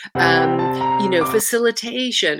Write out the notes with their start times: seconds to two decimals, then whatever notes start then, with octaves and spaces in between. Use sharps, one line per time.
0.15 C3 G3 C4 F#5
0.36 G5
0.59 A5
0.81 A#5
1.21 D6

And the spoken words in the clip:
um, you know, facilitation.